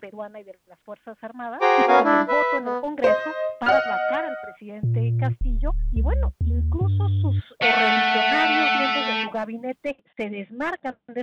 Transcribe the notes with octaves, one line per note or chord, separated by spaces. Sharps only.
F#4 G#4 C5 G5 A#5 D6
B3 C#4 F#4 A#4 F5 G#5
D4 E4
B4 E5
B3
C5 D#5
D#5 F#5 F6
A#2
D1
C2
D#2
G2
A3 F#5